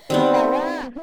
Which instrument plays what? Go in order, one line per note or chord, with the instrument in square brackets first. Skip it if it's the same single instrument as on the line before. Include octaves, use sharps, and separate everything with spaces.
[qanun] D#3 G3 B3 [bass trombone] C4